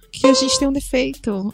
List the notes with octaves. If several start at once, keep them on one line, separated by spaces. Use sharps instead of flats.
C5